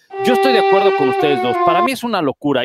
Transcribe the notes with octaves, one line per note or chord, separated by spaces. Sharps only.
G4
F#4
F4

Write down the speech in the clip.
yo estoy de acuerdo con ustedes dos. Para mí es una locura.